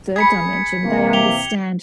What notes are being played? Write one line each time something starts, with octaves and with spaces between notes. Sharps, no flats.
G#4 B5 G#6 B6 C#7
C3 E3 A#3
G4 F7 G7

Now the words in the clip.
third dimension, they understand